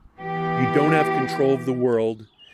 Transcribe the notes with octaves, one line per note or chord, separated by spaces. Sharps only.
E3 B3 G4